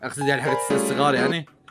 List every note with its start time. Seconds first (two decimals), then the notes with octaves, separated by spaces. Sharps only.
0.21 G#5
0.45 A#4 C5 D5 G#5 B5
0.70 G3 A3 C#4 F4 G#4
1.16 F#3 G#3 B3 F4 G#4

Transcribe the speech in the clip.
أقصد يعني حقت الصغار يعني؟